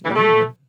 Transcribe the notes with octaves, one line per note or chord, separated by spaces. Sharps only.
E3
G3
A3